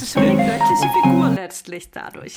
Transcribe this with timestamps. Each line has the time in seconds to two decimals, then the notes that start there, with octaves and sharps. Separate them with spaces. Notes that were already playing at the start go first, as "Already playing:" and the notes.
0.17 F#2 D#3 G#3 C4 C#5
0.39 F5
0.61 A#5
0.83 G#5
0.94 A#5
1.03 C#3 F#3 C4 G#5